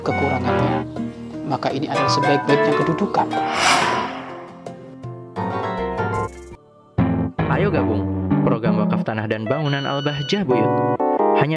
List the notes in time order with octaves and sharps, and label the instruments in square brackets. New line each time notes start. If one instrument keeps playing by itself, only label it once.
[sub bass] F#2 [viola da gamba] G3 A#3 C4 [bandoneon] F#5
[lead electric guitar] D#2 [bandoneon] G3 [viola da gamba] C#4
[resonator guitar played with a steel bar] F3 A3 B3 B4 D5 G5
C5 C#5 F5 F#5 A5
D3 E3 F3 A3 E4 A4
F4 F#4 A4
A#4 G5
B2 A3 A#3 F4 A#5
[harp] G1 A2 F#3 A3 B4 A#5
C#4 D4 F#4 G4 B4 C#5
C5 E5 F#5 A#5 G#6 B6
C3 A#4
F1 G#2 B2 F#4 A4 F6
C6
[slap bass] F2 A2 E3 C4
G#1 E2 D#3
F#2 D4
D3 G3 C#4 D4
F3 G#3
[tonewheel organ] E5
F#6
A#2 C#3 D4 F#4 B4
C4 D4 F#4 A4
G#3 D#4 F4 G4 G#4 A#4